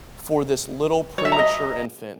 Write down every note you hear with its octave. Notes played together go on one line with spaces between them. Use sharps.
C#5
E5
A#5
D#5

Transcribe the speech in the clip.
for this little premature infant.